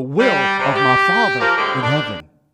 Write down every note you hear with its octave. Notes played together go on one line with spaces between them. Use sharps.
G3
C3
G4
F3 A#3 A#4
A2 D3 G3 G#3 C4 G4
D4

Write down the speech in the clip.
will of my Father in heaven.